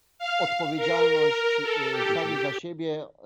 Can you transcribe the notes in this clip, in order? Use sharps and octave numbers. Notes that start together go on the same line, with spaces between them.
F5
A#4
A4
G4